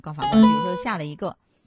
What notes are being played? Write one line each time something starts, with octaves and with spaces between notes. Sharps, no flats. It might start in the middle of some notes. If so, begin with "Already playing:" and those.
G#4
A3
B4